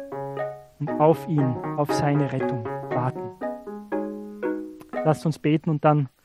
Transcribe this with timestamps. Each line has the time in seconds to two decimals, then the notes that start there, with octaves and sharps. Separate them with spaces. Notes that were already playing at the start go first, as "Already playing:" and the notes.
Already playing: C#4 C#5
0.12 C#3
0.37 G#4 D#5 F#5
0.87 B2 D#4 G#4 D#5 G#5
1.13 C#3
1.38 D#3 C#4 F#4 D#5 G#5
1.55 F#3
1.64 D#3
1.89 C#3 D#4 F#4 D#5 G#5
2.15 C#3
2.40 B2 F#4 C#5 G#5
2.65 C#3
2.83 C#3
2.91 D#3 F#4 D#5 F#5
3.15 F#3
3.41 B3 C#4 G#4 D#5 G#5
3.67 G#3
3.92 G#3 D#4 F#4 C#5 G#5
4.43 D#4 F#4 B4
4.93 B3 G#4 D#5 F#5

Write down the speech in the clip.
und auf ihn, auf seine Rettung warten. Lasst uns beten und dann